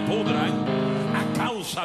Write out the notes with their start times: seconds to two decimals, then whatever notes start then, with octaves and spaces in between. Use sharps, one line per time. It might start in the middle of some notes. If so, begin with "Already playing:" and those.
Already playing: G#2 D#3 G#3 D#4
0.26 A#2 D3
0.66 G#2 C3 D#3 G#3 D#4
1.07 A#2